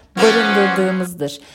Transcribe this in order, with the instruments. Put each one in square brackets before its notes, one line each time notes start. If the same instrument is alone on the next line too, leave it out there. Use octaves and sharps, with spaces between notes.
[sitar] F3 A#3 B3 [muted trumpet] C#4 [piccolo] F#5